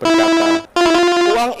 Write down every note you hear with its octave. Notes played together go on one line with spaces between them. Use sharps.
E4
F4
E4
F4